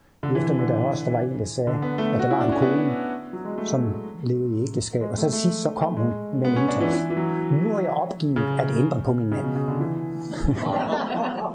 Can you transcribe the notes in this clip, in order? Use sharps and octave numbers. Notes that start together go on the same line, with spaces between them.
D3
E3
D3
D3
B3
A3
F#4
E4
D4
C#4
B3
F#3
G#3
A3
G#3
A3
A3
G#3
B3
C#4
D4
E3
E3
E3
F#3
C#3
C#3
B2
C#3
D3
E3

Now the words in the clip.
i eftermiddag også, der var en, der sagde, at der var en kone, som levede i ægteskab. Og så sidst så kom hun med en udtalelse. Nu har jeg opgivet at ændre på min mand